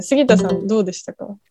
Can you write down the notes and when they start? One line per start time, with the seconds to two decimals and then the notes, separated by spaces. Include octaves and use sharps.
0.29 F#3
0.39 G3
0.50 G3